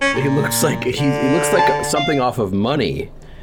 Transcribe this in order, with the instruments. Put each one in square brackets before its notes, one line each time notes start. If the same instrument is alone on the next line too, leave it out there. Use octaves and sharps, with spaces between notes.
[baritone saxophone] C#4
A#2
D3
[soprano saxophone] A5
F5